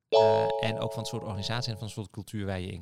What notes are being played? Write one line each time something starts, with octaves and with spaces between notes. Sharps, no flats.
A4 C#5 E5 G#5 A#5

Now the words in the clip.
Eh, en ook van het soort organisatie en van het soort cultuur waar je in